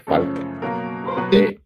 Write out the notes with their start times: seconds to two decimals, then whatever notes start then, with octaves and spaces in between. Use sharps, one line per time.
0.07 F#2 C#3 F3 A3 C#4 A4
0.62 B2 F#3 A#3 A#4
1.17 B2 F#3 B3 B4